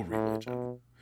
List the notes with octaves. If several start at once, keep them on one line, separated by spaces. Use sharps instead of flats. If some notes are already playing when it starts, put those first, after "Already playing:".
A2
B2